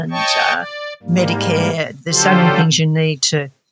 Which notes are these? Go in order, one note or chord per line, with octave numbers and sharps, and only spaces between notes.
C#5 D#5 G5 A5 C#6
D5
G#2 G3 A#3
D3 F#3 F4 G4 A4 C5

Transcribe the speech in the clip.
and uh, Medicare. There's so many things you need to